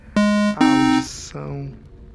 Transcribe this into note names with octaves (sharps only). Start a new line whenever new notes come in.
G#3
C4 D#4